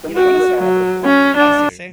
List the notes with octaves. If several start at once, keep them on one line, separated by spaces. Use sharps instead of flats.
F#4
F#3
C#4
D4